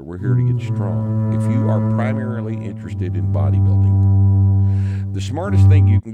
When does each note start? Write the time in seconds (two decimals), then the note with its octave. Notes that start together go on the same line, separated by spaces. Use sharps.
0.20 B2
0.64 A2
2.83 G2
5.44 G2